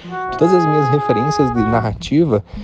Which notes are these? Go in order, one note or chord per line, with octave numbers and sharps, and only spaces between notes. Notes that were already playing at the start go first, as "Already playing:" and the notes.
F#4
G#4
G#4
F#4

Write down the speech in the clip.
Todas as minhas referências de narrativa